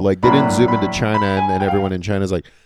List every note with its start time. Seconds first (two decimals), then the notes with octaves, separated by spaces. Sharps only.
0.23 A2 F#3 A#3 D4 B5
0.68 B5
1.14 B5
1.37 G#5
1.60 G5
1.68 F5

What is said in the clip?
Like they didn't zoom into China and then everyone in China's like,